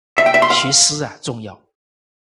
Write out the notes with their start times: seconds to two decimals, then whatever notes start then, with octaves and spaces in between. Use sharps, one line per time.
0.18 E5
0.26 G5
0.34 E5
0.42 C6
0.50 F5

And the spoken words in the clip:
学诗啊重要，